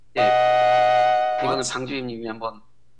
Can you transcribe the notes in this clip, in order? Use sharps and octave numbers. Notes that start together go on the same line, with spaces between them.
D#5 F#5